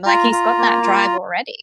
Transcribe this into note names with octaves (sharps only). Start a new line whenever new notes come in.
F4 A#5
F4
A#3
F4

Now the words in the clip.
Like he's got that drive already.